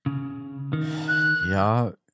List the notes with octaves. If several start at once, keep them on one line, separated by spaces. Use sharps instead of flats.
C#3
D#3
F#6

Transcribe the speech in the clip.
Ja,